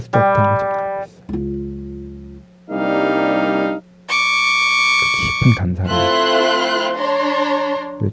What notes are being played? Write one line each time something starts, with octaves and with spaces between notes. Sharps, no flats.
G3
C#2 F4
C2 G3 A#3 D4 D#4 F5
C#6 D6
A3 C4 E4 F4 C6 F#6
D4 C#5 D5 A#5 C6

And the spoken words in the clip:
수도 없다는 걸 저는 알고 있어요. 그 깊은 감사가 우리의